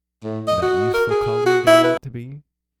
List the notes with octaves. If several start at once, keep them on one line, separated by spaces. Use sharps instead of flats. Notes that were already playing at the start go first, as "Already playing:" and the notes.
A2
D#5
F#4
A#4
G#4
F#4
E4
B4